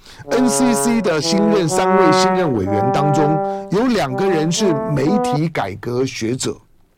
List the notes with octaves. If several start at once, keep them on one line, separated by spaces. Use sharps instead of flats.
C#3
E3
F#3
G3
G3
A3
B3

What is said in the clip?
，NCC 的新任三位新任委员当中，有两个人是媒体改革学者，